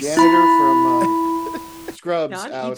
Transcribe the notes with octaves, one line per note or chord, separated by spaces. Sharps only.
E4 B5